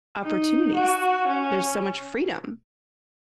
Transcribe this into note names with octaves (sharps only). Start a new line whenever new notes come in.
D#4
F#4
C#4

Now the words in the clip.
opportunities. There's so much freedom